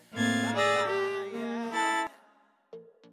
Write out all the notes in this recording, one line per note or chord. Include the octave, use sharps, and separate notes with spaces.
A2 A#3 C4 F5 G#6 A6
G#4 D5 E6 A6 A#6
G4
A#3
E4 A4 A6